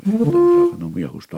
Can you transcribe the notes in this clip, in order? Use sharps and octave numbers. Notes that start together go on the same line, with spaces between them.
G3
A3
A#3
D3
F4